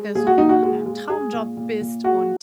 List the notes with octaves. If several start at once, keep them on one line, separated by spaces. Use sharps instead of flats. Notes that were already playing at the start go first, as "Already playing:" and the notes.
Already playing: G#3
A#2 G#4
F#4
A#2 D#4
F#4
G#3
G#3
G#3 G#4
A#2
A#2
A#2
G#3 F#4